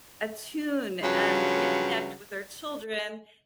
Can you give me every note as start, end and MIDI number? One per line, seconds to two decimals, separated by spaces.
1.03 2.12 43
1.03 2.12 49
1.03 2.12 53
1.03 2.12 54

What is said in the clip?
attune and reconnect with our children